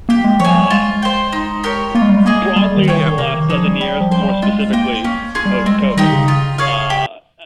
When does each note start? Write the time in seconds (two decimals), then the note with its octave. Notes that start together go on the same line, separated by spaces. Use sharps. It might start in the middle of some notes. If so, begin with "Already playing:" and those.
0.09 A#3 G4
0.24 G#3
0.40 F3 C#5 G#5
0.55 G3
0.70 G#3 F4
1.02 C5 G5
1.33 D#4
1.64 G4 A#4 C#5
1.95 A#3 F4
2.02 G#3
2.09 G3
2.16 G#3
2.25 A#3 G#4 D#5 G#5
2.56 G3 F4
2.77 D#3
2.88 G#4 C#5 G5
2.97 D#3
3.18 C3 A#3
3.34 D#3
3.49 F3 D#4 G#4
3.65 G3
3.81 G3 G4
4.00 F3
4.12 C5 G5
4.22 G3
4.42 G#3 F4
4.73 A#3 C5 D#5 G5
5.04 A#3 C#4
5.35 F4 G#4
5.46 G3
5.66 G#3 C4
5.82 G3
5.97 D#3 D#4 G4
6.12 C#3
6.28 F4
6.58 G#4 C#5 F5
6.90 G4